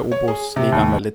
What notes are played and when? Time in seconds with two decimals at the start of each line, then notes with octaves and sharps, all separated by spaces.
0.12 C#5
0.28 G#4
0.56 C3
0.72 D#2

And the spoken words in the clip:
Obos-ligaen veldig